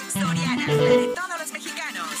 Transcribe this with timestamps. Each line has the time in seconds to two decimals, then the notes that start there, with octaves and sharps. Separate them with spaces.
0.15 G3
0.25 E3
0.36 E3
0.46 B3
0.57 D4
0.67 D3 A4
0.79 D3 B4
0.89 B3 B4